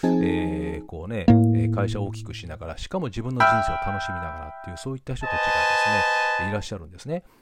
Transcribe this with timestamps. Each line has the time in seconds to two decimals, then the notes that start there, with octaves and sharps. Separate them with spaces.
0.03 F3 C4 D#4 G#4 G#5 A5
1.28 A2 A#3
3.40 E5 G5 B5 E6 F6
5.24 B4 C5 D#5 G#5 A5